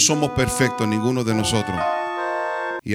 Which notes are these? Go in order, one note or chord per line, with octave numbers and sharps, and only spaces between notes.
B3 B4
D6
F3 D4 F#5
A5 C#6
F4 D#5
A#4 C5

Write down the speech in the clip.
somos perfectos ninguno de nosotros. Y